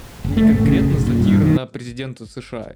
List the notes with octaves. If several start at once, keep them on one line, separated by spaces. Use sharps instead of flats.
F#1
A3
A1
C#3
F#1
B1
A#2
G2
D#3